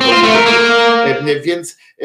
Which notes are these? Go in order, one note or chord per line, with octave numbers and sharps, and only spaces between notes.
C4
F4
A3
A#4
A#3